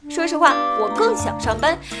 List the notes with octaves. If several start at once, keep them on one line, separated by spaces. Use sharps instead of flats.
D4
D5 F5 D6
A3 D4 A#5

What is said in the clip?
说实话，我更想上班，